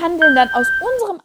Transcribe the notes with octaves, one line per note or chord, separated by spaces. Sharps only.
G6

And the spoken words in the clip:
handeln dann aus unserem